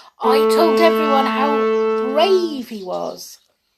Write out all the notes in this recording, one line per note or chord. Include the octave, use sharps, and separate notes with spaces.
A3 A4